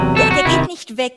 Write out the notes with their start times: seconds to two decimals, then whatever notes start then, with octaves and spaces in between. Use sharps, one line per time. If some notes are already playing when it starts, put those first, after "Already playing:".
Already playing: E2 C3 F#3
0.16 A4
0.31 F#4
0.45 C3 D#3 E4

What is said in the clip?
der, der, geht nicht weg.